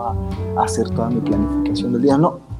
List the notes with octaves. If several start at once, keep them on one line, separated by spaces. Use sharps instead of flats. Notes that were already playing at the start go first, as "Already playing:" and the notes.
Already playing: G3
F#2
F#2 A3
F#2
F#3
D3
E3 D4
D4
F#2
G3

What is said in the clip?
a, hacer toda mi planificación del día. No,